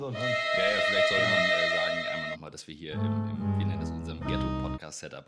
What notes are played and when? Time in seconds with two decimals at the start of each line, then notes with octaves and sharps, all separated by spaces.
0.15 D#5 E5 A#6 C7
2.92 G#2 A3
3.36 G2 G#3
3.76 E2
4.20 C2 D#4